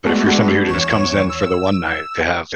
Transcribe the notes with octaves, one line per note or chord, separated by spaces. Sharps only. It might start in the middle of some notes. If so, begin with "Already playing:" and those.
G#3 A3 B3 D4 F#4 A4
E2 C#5 E7
E6